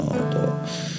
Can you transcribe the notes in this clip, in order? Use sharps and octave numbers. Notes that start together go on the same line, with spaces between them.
B3
D3 A3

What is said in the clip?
あと